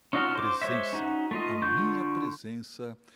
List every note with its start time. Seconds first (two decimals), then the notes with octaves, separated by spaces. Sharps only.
0.13 C#4 D#4 F4 F#4 A4
0.35 C5 D6
0.62 G#3 C5 C#5 E5
0.93 C#4 D#4 F#4
1.31 A3 F4 D#5
1.61 D3 F4 C#6 G6